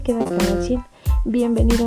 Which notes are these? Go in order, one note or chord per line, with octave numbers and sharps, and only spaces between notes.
C3
F2
F3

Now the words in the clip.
queda claro al 100. Bienvenido